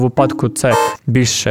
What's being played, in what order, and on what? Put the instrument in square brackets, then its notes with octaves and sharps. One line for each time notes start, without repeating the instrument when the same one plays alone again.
[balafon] C#4 D#4
[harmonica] D#4 A4 C5 [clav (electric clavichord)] A#4 D5 [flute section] A5 A#5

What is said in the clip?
випадку це більше